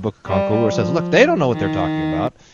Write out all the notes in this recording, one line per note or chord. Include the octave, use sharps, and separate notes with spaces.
G3
F3
D#3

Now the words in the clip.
Book of Concord where it says, look, they don't know what they're talking about,